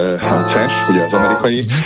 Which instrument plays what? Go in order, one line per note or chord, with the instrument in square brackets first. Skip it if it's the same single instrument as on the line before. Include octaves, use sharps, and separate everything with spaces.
[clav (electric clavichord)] A2 F3 F#4 [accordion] F#3 D#6 E6 [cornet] A5
[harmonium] F#3 B4 F5 [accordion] C#4 F4 A#4